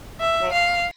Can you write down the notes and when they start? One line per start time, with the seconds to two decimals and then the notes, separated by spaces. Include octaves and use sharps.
0.20 E5
0.52 F5